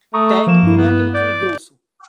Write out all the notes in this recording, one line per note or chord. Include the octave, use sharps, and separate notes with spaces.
A3 A#5 C#6 D#6
F3 A#3 E7
G2 E4
B3
D5 G6